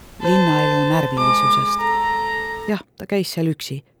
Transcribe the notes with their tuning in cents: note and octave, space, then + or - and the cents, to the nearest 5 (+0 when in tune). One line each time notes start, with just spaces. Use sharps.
C5 -30 A5 +0
G#3 +0 D6 +35
A4 +0 A#5 +0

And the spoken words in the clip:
linnaelu närvilisusest. jah, ta käis seal üksi,